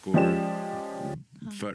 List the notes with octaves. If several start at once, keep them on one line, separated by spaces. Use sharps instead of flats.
F3 G#3 C#4 G4 D5 E7